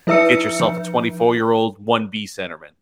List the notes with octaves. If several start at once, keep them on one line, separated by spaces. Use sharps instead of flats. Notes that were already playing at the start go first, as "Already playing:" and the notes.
F3 E4 B4 E5 E6 C#7
F3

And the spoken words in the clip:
you get yourself a 24 year old one B centerman.